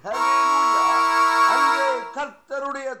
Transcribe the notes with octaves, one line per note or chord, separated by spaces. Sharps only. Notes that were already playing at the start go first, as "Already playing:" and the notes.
E4 A#4 C#6